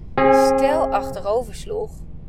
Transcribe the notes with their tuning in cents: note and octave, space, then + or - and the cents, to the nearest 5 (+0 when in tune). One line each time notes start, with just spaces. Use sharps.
C4 +40 G#4 -10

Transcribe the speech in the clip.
stel achterover sloeg